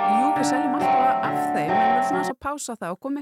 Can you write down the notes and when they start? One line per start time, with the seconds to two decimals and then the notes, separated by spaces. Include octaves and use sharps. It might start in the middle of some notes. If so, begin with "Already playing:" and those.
Already playing: G3 A#3 D4
0.36 D3
0.79 F#3 A3 C4
1.24 D3
1.68 F#3 A3 C4
2.13 F#3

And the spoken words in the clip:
Jú, við seljum alltaf af þeim en við erum svona að pása það og koma